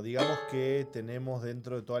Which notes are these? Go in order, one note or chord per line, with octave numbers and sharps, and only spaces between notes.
D4 G#4 A4 C#5